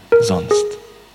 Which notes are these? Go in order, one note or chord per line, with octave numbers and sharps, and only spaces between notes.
A#4
G#4